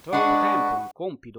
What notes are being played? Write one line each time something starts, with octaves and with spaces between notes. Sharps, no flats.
G#3 D4 F#4 B4 F#5